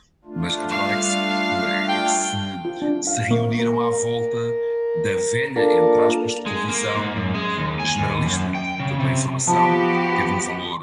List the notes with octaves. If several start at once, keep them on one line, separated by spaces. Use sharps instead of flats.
A3 D4 F4
G3 F5
G5
F4
D4
F5
A#3
A#4
A#3 D4 F4 A4 A#4
G#3
A#3
G#2
F#2
G#3
D#2
G#5
D#2
F#2
G5
C#3
C3
F3 B3 F#4 G4 A5 B5